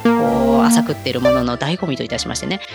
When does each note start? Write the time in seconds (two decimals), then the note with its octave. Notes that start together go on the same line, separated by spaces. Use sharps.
0.05 A#3
1.25 D5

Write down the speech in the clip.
を浅くっているものの醍醐味といたしましてね。